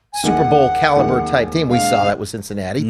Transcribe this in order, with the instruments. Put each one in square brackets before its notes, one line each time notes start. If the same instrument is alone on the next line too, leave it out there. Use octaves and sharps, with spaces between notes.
[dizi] G#5
[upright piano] D#2 D#3 A#3 D#4 G#4 [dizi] F#5
[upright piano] D#2 D#3 A#3 D#4 G#4
[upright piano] B2 G#3 D4 [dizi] F5